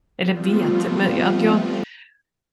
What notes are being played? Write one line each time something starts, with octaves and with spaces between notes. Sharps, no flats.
F3 G3 A3 B3 C4 F4